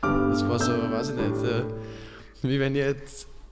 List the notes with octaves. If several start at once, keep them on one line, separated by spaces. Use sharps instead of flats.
G2 D3 G3 B3 D6 F6
B2 A3 D4 E6 G6
A2 G3 D4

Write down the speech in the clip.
das war so, weiß ich nicht, äh, wie wenn ich jetzt